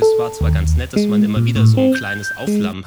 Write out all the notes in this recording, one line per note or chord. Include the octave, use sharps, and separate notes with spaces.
A4
D#2
G#3
A#2
A2
C4
G6
G#3